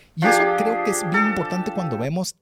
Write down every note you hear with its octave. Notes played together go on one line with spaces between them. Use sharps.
F3 D4 G4 G#4
A4